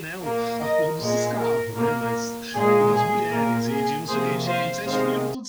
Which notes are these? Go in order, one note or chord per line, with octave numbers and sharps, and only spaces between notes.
A#2 A#3
A#4 D#5
A#2 G#3
A#4
A#3
A#2
A#2 G#3 G#4
G#4
A#2 A#3 A#4
G#4
C3 F3 A#3 G#4 C5
C5 F5
C3 D#3 G#3 C5 F5